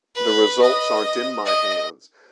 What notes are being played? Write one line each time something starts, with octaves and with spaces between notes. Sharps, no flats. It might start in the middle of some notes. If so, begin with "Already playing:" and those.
B4
D#5
D#5